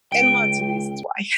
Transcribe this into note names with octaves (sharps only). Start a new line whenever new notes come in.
C#2 G5 D7